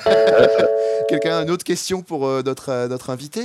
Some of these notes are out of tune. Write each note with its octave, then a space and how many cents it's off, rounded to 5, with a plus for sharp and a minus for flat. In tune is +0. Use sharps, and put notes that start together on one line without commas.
A4 +0 C#5 +20 E5 +15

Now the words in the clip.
Quelqu'un a une autre question pour euh, notre, euh, notre invité?